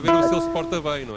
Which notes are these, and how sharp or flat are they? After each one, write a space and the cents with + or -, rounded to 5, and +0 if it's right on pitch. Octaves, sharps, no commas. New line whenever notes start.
E4 +20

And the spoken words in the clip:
ver o seu se porta bem, não